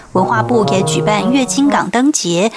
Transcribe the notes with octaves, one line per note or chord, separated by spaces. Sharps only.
B2
A#2
B2
C#3
D#3
F#3
G#3